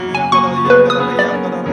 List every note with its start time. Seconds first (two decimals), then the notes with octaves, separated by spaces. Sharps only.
0.15 G#5
0.32 C#6
0.70 B4
0.90 D#6
1.19 D5